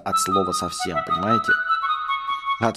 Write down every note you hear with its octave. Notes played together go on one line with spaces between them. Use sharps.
E6
D#6
D#6
F#5
E5
D#6
E6
F#6
E6
C#6
D#6
C#6
C#6
C#6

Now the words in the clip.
от слова совсем, понимаете? От